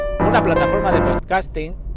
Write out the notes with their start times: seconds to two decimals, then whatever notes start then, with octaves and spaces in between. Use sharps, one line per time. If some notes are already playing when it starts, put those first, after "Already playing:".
Already playing: D5
0.20 A1 G2 E3
0.56 C5
0.92 A1 G2 F3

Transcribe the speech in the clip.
una plataforma de podcasting